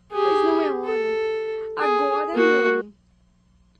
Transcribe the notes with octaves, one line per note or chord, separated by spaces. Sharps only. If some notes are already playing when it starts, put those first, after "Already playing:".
G4 G#4
A4
G#4
A#3 F#4